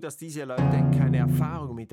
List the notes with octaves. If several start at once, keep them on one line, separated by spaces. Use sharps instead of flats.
E2 C#3 F3